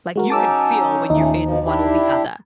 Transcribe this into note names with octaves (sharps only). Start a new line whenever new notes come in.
G#3 F#4 A#4
F#3 C#4 D#4 A5 D6 E6
D#2 A#2 C#3 A3 D#4
B2 F3
D4 E4 G4